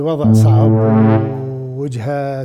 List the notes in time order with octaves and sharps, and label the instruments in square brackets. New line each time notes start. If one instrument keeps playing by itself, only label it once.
[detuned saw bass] A2